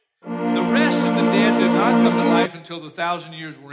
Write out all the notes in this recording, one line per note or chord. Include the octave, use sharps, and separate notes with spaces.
F3 A#3 D4
A#4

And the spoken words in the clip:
The rest of the dead did not come to life until the thousand years were